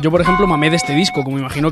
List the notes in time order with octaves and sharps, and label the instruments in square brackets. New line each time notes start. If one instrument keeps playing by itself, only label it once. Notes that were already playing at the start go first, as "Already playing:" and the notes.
[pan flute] F#5 [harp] C6 C#6 F#6